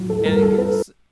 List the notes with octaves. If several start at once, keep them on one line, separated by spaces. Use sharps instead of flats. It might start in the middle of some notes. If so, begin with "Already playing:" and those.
Already playing: A2 F#3
A4
G2 A#4
A4
B4